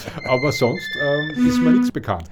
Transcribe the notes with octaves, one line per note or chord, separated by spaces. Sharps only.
C7
A6
B3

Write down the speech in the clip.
Aber sonst ähm, ist mir nichts bekannt.